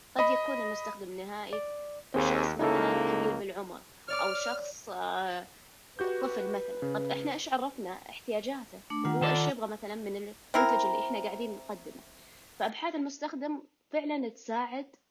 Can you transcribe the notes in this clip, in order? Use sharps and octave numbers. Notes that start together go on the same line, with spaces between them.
D#5 B5
D5
D#2 C4 G#4
C#2 C#3 A#3 D#4 E4 A4
C#5 D5 D6 F6
F#4 G4 B4 G6
C#3
A3 D4 D6
D#3 F4 F#5
D#3 A4 D5
C4 E4 A#4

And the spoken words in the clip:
قد يكون المستخدم النهائي شخص مثلا كبير بالعمر أو شخص آه، طفل مثلا. طب إحنا إيش عرفنا احتياجاته؟ وهو إيش يبغى مثلا من المنتج اللي إحنا قاعدين نقدمه. فأبحاث المستخدم فعلا تساعد